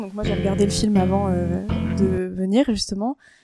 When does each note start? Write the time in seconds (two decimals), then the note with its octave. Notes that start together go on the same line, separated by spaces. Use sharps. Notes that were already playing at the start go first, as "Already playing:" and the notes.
0.23 F1 F2 D3 F3
0.95 F2 C3 G3
1.68 F1 F2 E3 A3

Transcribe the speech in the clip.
Donc moi j'ai regardé le film avant euh, Mhm. de venir justement.